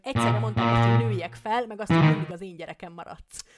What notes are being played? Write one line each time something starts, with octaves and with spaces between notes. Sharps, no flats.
A#2
A#2
E3
D#3